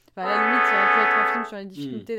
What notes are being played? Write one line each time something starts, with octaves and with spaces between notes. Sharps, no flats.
A3 B3 C#4 G#4 A4